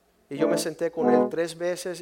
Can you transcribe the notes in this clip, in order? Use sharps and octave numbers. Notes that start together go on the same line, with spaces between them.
E3 A3 D4
B2 G#3 B3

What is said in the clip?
Y yo me senté con él tres veces